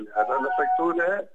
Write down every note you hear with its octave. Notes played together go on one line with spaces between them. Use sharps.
F#5
G#5
A#5
F#6
F#5